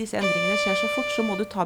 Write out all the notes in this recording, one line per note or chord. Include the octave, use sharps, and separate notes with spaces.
D5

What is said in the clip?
disse endringene skjer så fort, så må du ta